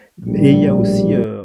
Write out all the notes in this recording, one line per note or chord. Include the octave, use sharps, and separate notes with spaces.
A#1 A2 G3